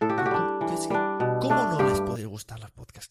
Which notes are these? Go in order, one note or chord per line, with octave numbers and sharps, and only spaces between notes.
A2 A4
G4
F#4
G4
G3 D4
E3
G3 D4
B2
A3 D4
G2 G4